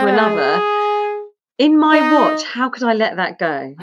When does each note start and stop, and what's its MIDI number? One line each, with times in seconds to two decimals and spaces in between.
0.11 1.23 68
1.92 2.37 63